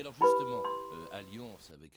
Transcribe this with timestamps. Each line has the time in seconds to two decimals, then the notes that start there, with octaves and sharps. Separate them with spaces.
0.21 E4 G4 B4 B5
0.65 C6